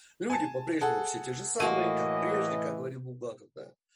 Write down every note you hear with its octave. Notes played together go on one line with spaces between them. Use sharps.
G#5 A5
G#4 A4 F#5
A2 E3 A#3 F#4 D#5 D#7